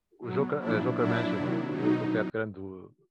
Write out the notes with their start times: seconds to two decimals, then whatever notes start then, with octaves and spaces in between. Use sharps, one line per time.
0.21 B2 F#3
0.59 A#2 F3 D4 E4
0.96 A#2 F#3 D4 E4
1.33 C3 D#3 F#3
1.70 B2 F#3 D#4